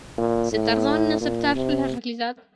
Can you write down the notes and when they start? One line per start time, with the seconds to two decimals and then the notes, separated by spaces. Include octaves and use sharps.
0.18 A#2
0.52 A2
1.21 A#2
1.55 C3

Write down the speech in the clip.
Se tardó en aceptar la realidad,